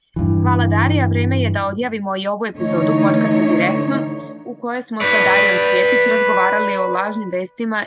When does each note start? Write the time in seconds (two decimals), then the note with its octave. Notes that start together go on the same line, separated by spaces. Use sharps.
0.16 G2 E3
2.56 D3 E3 A3 D#4 C#5
5.01 B4 D5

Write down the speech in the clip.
Hvala Darija, vreme je da odjavimo i ovu epizodu podcasta Direktno u kojoj smo sa Darijom Stjepić razgovarali o lažnim vestima